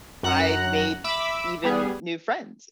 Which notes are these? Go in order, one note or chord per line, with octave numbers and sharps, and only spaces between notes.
F#2 F#5 A#5 F#6
E5 B5 D6 E6
G3 B3 G#4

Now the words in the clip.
I made even new friends.